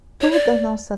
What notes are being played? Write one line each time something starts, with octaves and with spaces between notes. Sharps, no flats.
C#5
D5